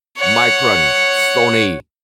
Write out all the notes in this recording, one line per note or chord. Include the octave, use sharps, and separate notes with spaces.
C#5 F#5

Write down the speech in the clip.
Micron, Sony,